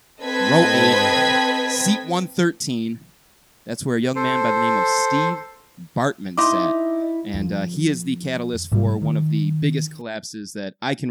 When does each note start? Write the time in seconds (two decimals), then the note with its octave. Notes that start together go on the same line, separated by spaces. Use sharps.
0.23 C4 A4 B4 D#5 G#6 B6
4.16 A4 C5
6.37 D#4 E4 C6 D6
7.34 F2
8.72 G#2 C3 G3
9.02 D#3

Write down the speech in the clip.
Row Eight, Seat 113. That's where a young man by the name of Steve Bartman sat. And uh, he is the catalyst for one of the biggest collapses that I can